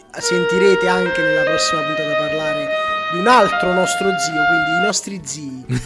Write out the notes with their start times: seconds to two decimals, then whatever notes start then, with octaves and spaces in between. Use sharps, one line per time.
0.23 A#4
1.06 C5
1.47 D#5
2.70 D#5
3.52 F5
4.35 F5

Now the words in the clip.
sentirete anche nella prossima puntata parlare di un altro nostro zio. Quindi, i nostri zii